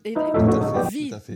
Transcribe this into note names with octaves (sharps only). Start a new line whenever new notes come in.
D#4 E4 B4
F2 A2 A3 D#4 A4 E5
C#3 F#4 C#5
D#4
G3 B3 G4